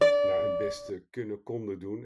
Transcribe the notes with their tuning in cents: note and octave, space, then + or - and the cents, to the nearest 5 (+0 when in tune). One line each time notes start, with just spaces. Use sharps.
D5 -25